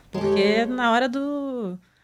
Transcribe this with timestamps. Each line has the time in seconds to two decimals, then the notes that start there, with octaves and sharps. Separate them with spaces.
0.14 G#3
0.18 A4
0.21 G4
0.24 C#5